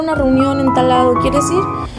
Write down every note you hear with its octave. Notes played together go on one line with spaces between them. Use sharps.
E2 F6
C#3
E6
E3
B5
E3
E2 C6
E3 C#6
C#3 D#6
C#3 D6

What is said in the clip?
una reunión en tal lado, ¿quieres ir?